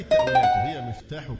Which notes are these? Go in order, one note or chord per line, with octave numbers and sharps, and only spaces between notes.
D#5
A#5
C5
G5
F#5